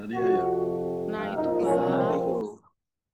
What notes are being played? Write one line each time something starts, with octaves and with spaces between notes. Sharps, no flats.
F2 C3 F3 F#4
C2 A#2 F3 D#4
C#4
C4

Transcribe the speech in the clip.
dia ya. Nah, itu tinggal nanti Pak. itu.